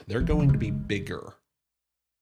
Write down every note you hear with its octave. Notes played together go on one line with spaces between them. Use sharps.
E3
F3
C#3
G#3